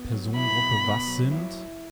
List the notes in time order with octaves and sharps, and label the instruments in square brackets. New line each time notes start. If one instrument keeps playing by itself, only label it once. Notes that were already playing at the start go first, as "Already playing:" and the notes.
Already playing: [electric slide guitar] B3
F#3
[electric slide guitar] E4 [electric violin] B5
[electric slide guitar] B2
B3
F#3
E4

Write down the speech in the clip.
Personengruppe, was sind